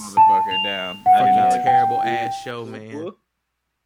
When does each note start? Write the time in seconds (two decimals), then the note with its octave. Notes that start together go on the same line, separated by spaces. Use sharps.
0.17 A5
0.51 F7
1.06 F#5
1.67 G5